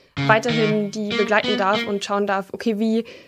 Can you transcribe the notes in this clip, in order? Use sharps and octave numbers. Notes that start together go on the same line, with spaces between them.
C#3
D#3
A#3
B3
A#3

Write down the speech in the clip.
weiterhin die begleiten darf und schauen darf, okay, wie